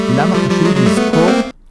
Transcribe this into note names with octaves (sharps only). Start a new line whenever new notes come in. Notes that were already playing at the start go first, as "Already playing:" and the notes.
Already playing: G3 A3
F3 G3
F3 G3
F#3 G#3
F#3 G#3
G3 A3
A3 B3
A3 B3
A#3 C4